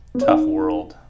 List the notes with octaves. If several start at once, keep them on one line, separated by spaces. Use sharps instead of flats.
B3
C#5
D#4